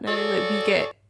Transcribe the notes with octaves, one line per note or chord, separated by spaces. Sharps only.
F#4 G#4 A4 C#5 D5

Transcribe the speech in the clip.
now. Like we get